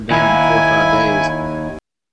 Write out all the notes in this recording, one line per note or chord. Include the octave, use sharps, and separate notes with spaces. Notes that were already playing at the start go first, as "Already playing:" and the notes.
D#2 E4 G#5